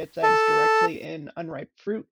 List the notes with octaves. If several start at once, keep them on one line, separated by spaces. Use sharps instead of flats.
A4 A5